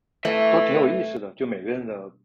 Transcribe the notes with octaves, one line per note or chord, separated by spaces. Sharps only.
A3 B4 E5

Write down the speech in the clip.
都挺有意思的，就每个人的。